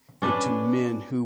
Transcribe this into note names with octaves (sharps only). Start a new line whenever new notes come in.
C#4 D4 B4